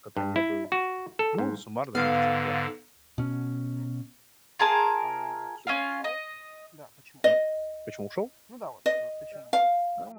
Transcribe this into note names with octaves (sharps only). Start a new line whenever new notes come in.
G2
E4
F#4
A4
G#2
G#2 D3 B3 F5
B2 C#4
F4 G#4 A#4 A5
C#4 F4 F5
D#5
D#5
D#5
F5